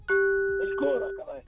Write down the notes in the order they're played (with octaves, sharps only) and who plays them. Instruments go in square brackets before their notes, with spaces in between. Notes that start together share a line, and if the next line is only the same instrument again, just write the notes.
[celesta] G4 F#6